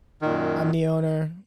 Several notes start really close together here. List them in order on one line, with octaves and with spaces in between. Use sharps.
D#3 A#2 F#2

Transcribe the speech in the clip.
I'm the owner.